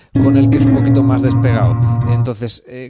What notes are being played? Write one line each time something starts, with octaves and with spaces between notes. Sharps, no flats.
A#2 C#4
A#2
A#2 D4
C#4
C4
A#2 C#4
A#2
A#2
A#2
A#2
A#2
A#2
A#2